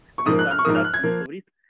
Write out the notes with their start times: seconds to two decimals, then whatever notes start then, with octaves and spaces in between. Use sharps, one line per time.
0.18 C#6
0.26 G#2 F3 A#3 D#6
0.39 F#6
0.51 F6
0.59 C#6
0.64 G#2 F3 A#3 D#6
0.75 F6
0.84 F#6
0.94 G#6
1.03 F3 A#3